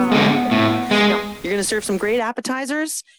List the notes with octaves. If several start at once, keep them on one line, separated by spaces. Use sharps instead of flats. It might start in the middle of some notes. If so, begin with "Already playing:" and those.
Already playing: B3
D3 G#3
A2
G#3